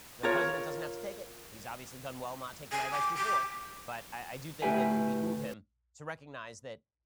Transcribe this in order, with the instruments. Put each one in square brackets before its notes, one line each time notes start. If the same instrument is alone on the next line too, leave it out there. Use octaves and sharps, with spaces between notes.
[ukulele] F4 A#4 C#5
[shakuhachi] G#5
D6
D6
[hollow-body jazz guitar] D2 A2 G4 B4 E5 G#5